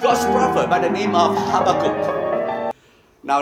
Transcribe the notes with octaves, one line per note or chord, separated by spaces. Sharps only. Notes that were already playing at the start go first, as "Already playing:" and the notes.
Already playing: A#3 F#5 G#5
E2
G3
E3
F#1
C3
G#2
G#2
G3
E2 G#5 A#5
F5 G5
E2
C#5
D#3 D5
G#3 C#5 D#5
D5
A1
C#5
F3
D#5
A#3 D5 E5
G5 A5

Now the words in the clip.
God's prophet by the name of Habakkuk. Now,